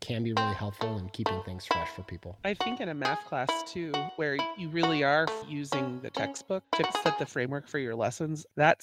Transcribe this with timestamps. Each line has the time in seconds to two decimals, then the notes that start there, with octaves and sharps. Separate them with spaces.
0.37 C4
0.81 A3
1.26 A3
1.71 E4
2.60 F#4
3.05 G#4
3.49 E4
3.94 F#4
4.39 E4
4.83 F#4
5.27 A3
5.72 C#4
6.17 C#4
6.73 E4
6.84 F#4
6.95 G#4
7.06 G#4